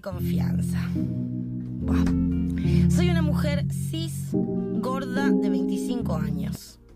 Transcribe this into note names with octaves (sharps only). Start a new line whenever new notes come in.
F2 C3 F3
B2 F#3 B3 D#4
D#2 D3 F3 A3 C4
E2 C#3 F3
F#2 C#3 F#3
B2 F#3 A#3 D#4 G4
G3 C4 D#4 G#4
D#2 C#3 F3 G#3